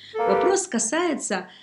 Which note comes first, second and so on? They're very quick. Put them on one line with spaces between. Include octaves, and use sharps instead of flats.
A4 A#3 B4 G4